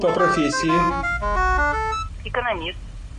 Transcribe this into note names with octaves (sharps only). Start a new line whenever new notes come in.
A4
G4
E5
C5
F4
C#4
F5
G#3
F#4
D4
A4
E6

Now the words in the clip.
по профессии? Экономист.